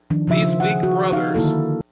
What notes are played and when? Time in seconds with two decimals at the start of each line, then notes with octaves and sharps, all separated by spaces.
0.10 D#3 F3 D4
0.28 C#3 F3 F4 E5
0.60 G#4 F#5
0.83 F#4
1.12 D#4 F5
1.35 D3 D#3 A#3 E4 A4